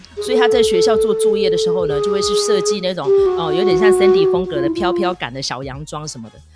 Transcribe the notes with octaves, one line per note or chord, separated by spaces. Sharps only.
G#4
A4
A4
G#4
G4
F#4
G4
F#4
F#4
F4
E4
F4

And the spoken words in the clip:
所以他在学校做作业的时候呢，就会去设计那种哦、有点像 Sandy 风格的飘飘感的小洋装什么的。